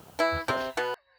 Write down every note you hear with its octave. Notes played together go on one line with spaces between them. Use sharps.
E3 E4
C3 C4
B2 B3